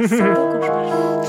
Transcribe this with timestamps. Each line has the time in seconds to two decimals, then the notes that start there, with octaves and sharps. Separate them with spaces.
0.19 D#3 E4
0.44 D#3
0.62 F#4
0.67 G#3 F4
0.91 D#3 E4